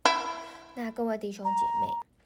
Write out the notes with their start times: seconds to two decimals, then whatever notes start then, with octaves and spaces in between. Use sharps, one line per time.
0.05 E4
1.45 A#5